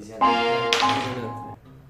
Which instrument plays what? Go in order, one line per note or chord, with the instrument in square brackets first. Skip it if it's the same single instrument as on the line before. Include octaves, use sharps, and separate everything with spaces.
[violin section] A#3 F4 A#4 F5 [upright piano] G#5 C6
[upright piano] G#5 C6